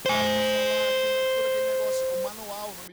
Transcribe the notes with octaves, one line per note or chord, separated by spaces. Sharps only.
C5 G#5